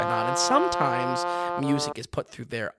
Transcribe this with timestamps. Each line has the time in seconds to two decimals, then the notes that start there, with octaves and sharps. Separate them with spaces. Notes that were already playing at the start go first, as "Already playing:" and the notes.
Already playing: F3
1.62 D3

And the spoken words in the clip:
whatnot. And sometimes music is put through there.